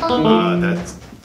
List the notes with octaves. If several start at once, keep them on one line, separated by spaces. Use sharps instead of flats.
E4
B3
D#3
A3
F3